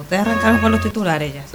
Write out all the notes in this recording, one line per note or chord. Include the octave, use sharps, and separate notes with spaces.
F2 C#5 D#5